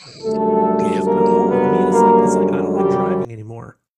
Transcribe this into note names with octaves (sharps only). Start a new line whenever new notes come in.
F#2 D3 G3 A3 A4
A#3 A#4
B3 B4
A#3 A#4
G3 G4